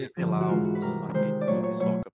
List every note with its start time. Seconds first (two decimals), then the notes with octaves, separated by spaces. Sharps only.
0.17 G2 D3 F3
0.40 F#4
0.48 G#2 E3 G#3 F4
0.65 F#4
0.75 B4
0.81 C3 E3 G3 A#4
1.14 C3 D#3 G#3 C5
1.41 D5
1.47 A#2 F#3 A3 C#5
1.63 C#5
1.80 B2 F#3 A3 C#5